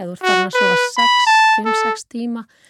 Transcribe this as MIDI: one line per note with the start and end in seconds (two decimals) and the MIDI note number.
0.23 0.43 66
0.54 0.86 71
0.97 1.26 83
1.27 1.58 81
1.66 1.92 69